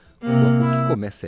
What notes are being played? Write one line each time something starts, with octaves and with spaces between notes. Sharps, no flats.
C3 A#3
E4